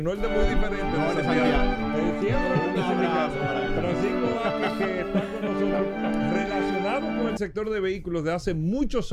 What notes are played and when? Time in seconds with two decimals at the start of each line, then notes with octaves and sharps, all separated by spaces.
0.17 D3 G3 D4 F#5
0.70 D3 G3 D4 G5
1.23 G3 B3 D4
1.75 D3 A3 D4
2.27 F#3 B3 D4 A5
2.80 D3 F#3 B3 G5
3.32 D3 G3 C#4 F#5
3.84 F#3 B3 D4 E5
4.37 D3 A3 D4
4.90 G3 C#4
5.42 D3 G3 D4 D5
5.93 E3 A3 D4 G5
6.46 D3 G3 D4
6.98 E3 A3 D4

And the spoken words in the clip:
No el de muy diferente. No de Santiago, no. Eh, siempre Un abrazo para él. Francisco Vázquez, que está con nosotros, relacionado con el sector de vehículos de hace muchos